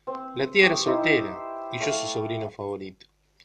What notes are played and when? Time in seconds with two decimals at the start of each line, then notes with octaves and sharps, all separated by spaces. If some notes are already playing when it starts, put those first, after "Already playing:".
0.07 C4
0.61 G4 C#5 D#6
0.86 D#4 E4 C5
1.18 E5
1.80 A3 C#5 F5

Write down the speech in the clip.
La tía era soltera y yo su sobrino favorito.